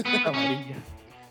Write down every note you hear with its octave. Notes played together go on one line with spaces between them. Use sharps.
B3
C#4